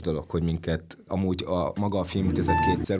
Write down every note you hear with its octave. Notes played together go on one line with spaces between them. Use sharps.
E2 A#2 D3
A5